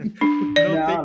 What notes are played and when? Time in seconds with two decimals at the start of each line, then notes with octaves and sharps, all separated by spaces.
0.21 D4
0.56 D5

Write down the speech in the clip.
não, não, tem não.